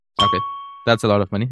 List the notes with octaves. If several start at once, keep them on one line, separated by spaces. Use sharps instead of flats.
C#6 G7